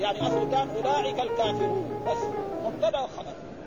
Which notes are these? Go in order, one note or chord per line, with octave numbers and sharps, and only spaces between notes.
C#2 C#3 E3 E4
A#4
G#4
G4
G#4
A#4
A#1 A#2 G#4
G#4
G#4
A#4
G#4
G#4
G4
E4
B2